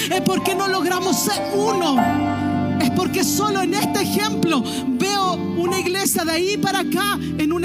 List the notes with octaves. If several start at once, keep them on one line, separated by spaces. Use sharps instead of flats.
C2 D5 G5
C6
F5 A5
C3 F3 C4
C6
C2 F5 A5
D5 G5
C3 F3 C4
G5 C6
C2 F5 A5
C3 F3 C4
C2
C3 F3 C4
F2 F5 A5
F3 A3 C4
F2
F3 A3 C4
G5 C6